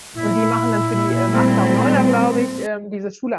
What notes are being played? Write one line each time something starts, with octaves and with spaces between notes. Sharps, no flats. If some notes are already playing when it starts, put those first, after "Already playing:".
A#2 E4
G3 A3 C4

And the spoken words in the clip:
Und die machen dann für die ähm, Achter und Neuner, glaube ich, ähm, diese Schule